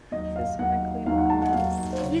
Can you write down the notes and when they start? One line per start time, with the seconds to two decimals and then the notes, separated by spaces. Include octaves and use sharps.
0.11 D#2 D#3 F#3 D#5
0.36 F5
0.59 D#2 D#3 F#3 F#5
1.06 D#2 D#3 F#3 F5
1.18 F#5
1.30 A5
1.42 F#5
1.53 D#2 D#3 F#3 F5
1.93 C5
2.00 C#3 F#3 C#5